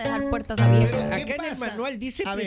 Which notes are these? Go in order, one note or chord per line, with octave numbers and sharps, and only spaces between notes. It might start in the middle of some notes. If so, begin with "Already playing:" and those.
C#4
A#2
D2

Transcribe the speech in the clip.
dejar puertas abiertas. Pero- ¿qué Acá en el manual dice A ver.